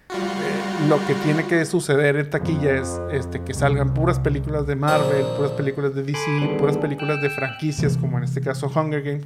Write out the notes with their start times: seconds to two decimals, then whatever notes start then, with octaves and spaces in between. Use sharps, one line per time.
0.10 G3 F4 F#4
2.38 F2
3.51 C2
4.88 A#1 D#2 C4 D4 A5 D#6
6.14 A4 G#5 B5 C6 D6 F#6
6.42 D#3 G3 B3 D4 G#4 A4
6.99 G5 E6 F#6
7.78 C3 E3 A3 A#3